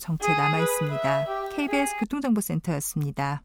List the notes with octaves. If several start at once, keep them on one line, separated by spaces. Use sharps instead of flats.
G#4 D#6
B4
E5
G4
G#4